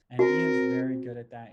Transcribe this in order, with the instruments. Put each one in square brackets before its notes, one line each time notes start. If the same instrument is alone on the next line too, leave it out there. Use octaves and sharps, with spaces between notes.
[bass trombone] C4 [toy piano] F#4 [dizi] A#4